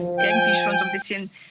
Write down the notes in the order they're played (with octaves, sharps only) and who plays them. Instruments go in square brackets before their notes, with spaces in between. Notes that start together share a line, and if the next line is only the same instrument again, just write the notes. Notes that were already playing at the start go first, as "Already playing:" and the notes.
Already playing: [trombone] F3
[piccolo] G5
G#5
G5
G#5
G#5
G5